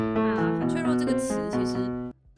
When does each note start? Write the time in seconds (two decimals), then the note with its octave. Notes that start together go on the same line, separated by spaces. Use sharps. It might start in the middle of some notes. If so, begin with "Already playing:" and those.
Already playing: A2
0.16 A3
0.38 E3
0.62 B2
0.85 B2
1.07 C4
1.30 G#3
1.53 B2
1.75 B2